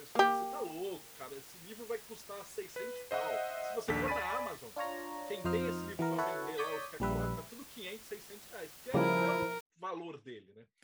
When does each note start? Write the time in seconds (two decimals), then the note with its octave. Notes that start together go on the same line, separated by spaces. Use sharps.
0.15 A#3 G4
2.76 B4
3.11 C5 D#5 E5 F#5
3.88 A#1 D#2 D4 A4 B6
4.08 D5 G#5 B5 A6 D#7
4.76 D4 F4 C#5 A#5
5.44 F2 F3 D#4 C5 D#5 F6
5.99 E3 B3 A#4
6.18 E4 F#4 A4 B4 C#5 F#5
6.58 C#5 D5 D#6 G6 B6
7.00 A#1 G3 B4 E5
8.94 C#3 F3 G3 A#3 E4 A#4